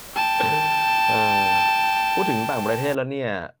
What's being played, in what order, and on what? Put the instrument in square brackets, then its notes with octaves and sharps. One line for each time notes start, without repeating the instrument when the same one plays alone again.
[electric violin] G5 A5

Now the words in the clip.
พูดถึงต่างประเทศแล้วเนี่ย